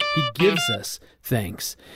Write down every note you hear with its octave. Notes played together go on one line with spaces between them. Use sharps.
D5
E3
F5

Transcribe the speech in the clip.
He gives us things.